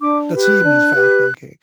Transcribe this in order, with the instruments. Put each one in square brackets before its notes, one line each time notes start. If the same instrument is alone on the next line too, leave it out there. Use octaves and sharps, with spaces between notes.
[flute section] D4 D6
G4 B4
F#6
D4
G4 B4